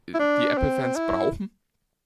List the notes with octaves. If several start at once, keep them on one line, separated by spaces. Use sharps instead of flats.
E4
D4
C4
E4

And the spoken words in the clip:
die Apple-Fans brauchen,